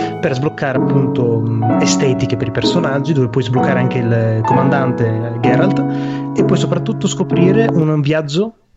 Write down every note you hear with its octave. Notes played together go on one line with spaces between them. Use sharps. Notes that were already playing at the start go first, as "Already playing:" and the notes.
Already playing: A2 E3 G#3 F#5
C#3 F#3 A3 D#4
F#5
D#3 F#3 C#4 E5
B2 G#3 D#4
A2 F#3 B3 F#5
A5
A2 F#3 B3 E4 G#5
C#3 G#3 B3 E4 F#5
C#3 G#3 C#4 E4
C#3 E3 A3 E4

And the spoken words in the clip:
per sbloccare appunto mh, estetiche per i personaggi, dove puoi sbloccare anche il comandante Geralt e poi soprattutto scoprire un viaggio